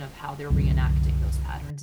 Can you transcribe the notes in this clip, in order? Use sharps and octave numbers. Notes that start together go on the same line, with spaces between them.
C2 F#2 D3